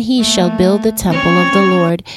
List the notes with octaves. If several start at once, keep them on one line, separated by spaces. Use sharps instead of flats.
A3 A#3
C4 C#4 C#5